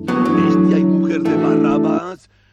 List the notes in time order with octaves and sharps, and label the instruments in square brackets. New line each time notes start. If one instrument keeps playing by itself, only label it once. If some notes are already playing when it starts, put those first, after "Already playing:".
Already playing: [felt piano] F#2 E3 A3 D4
[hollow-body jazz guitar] F#3 B3
[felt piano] E3 D4 A4 [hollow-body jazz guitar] F#3
[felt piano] E3 D4 F#4 A4 [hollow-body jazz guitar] A3